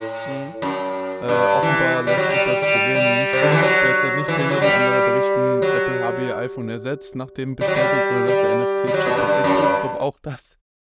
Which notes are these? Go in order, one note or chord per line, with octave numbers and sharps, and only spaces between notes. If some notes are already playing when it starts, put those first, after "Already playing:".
Already playing: A2
F#2
G2
E3
G3
F#3
G3
G3
G3
G3
C3
D3
E3
F#3
E3
E3
F#3
G3
F#3
G3
F#3
G3
G3
G3
F#3
B2
G2
G2
F#2
G2